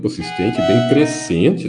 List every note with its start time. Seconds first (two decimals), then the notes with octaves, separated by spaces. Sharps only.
0.20 G#4 F#5
0.57 E5 F#5
0.99 D#4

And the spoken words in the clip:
consistente, bem crescente,